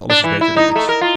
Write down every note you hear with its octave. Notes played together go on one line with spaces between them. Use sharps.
D4
E3
E4
D#4
A3
A#4
F4